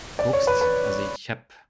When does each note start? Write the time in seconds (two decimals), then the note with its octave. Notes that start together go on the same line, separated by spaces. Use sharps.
0.19 D5
0.33 C#5
0.47 B4
0.61 B4